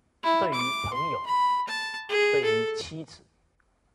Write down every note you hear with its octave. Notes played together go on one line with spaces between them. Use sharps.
E4
D6
C6
B5
A5
G#4
A4